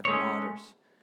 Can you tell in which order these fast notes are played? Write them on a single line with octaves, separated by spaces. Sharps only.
C#5 G#3 A3 C#4